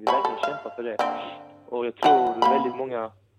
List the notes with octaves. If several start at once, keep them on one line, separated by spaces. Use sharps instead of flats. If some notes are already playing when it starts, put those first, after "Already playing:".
C4 C#5 B5
A4
F5
D3 A#3 C4
E3 F#3 F#5
A#3 B3 B5